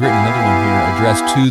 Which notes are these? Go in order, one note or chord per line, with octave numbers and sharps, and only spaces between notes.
B3 E4 G4 F5 G#5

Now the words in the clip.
written another one here addressed to